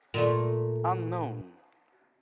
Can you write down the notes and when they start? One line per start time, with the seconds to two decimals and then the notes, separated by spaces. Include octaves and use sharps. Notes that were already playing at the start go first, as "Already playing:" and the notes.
0.14 A#2 A3